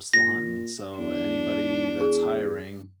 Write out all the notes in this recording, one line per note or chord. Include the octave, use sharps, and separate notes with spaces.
A#2 A#6
E2 D4
G#4